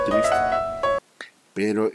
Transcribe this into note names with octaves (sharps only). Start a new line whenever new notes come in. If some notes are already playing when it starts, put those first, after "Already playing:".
Already playing: B4 C#5
D#5
E5
F#5
E5
C#5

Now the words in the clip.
triste. Pero